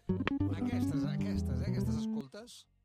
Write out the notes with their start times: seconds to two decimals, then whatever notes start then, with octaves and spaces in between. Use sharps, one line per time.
0.09 G2 F#3
0.20 C4
0.25 G2
0.31 C#4
0.40 G2 D4
0.51 C#4
0.56 G2 B3
0.72 G2 B3
0.82 C#4
0.88 D3
0.94 C#4
1.03 D3 G3
1.19 G2
1.35 E2
1.50 B2
1.67 B2 F#3
1.77 G3
1.82 E2 A3